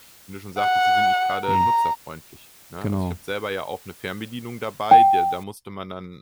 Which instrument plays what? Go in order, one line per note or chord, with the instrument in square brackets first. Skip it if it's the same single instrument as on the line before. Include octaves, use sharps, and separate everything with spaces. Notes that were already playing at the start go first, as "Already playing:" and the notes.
[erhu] F#5
A#5
[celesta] G5